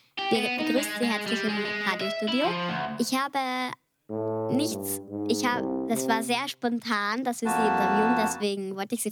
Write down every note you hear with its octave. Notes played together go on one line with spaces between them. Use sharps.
G4
B3
D#4
G#3
G#3
G3
G#3
G#3
E5
E4
F3
D2
A2
G2
G#2
C2
C3
F2 A#3 B3 F#4 B4 A5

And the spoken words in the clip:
Wir begrüßen Sie herzlich im Radiostudio. Ich habe nichts, ich habe, das war sehr spontan, dass wir Sie interviewen, deswegen wollte ich Sie